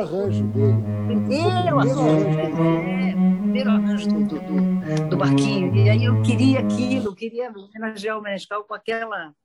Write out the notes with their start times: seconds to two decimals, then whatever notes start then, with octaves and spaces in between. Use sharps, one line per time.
0.25 G#2
0.54 A2
0.83 G#2
1.40 A2
1.69 C#3
1.98 D#3
2.27 D#3
2.55 E3
2.84 F#3
3.13 F#3
3.42 G#3
4.29 F#3
4.86 D#3
5.14 C#3
5.72 A2
6.01 A2
6.58 G#2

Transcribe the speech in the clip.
arranjo dele. Primeiro, o primeiro arranjo, arranjo que ele fez. É, primeiro arranjo do, do, do, do, Barquinho. E aí eu queria aquilo, queria homenagear o Menescal com aquela.